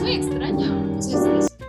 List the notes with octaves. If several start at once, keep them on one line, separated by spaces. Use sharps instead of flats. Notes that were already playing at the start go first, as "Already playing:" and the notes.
Already playing: D#2 D3 F#3
F#2 D#3 G3
E3 G3 A#3 D4 F#4